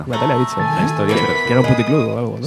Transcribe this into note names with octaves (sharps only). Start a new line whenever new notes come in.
A3 A4 A#5
D#3 G#5 A6
E3 B3 A#4 B5 B6
G#3 D#5 D#6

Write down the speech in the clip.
¿no? Natalia ha dicho. La historia que, es perfecta. Que era un puticlub o algo, ¿no?